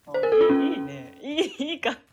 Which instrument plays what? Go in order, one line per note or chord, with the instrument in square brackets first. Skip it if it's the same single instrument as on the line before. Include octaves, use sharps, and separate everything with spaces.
[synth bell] C5
A#4
A4
F4
C#4